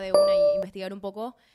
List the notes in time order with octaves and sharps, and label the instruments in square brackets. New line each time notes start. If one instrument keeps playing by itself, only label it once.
[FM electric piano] D5